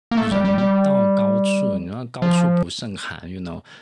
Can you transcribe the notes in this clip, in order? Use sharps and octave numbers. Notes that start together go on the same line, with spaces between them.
A#3
A3
G3
G3
G3
F3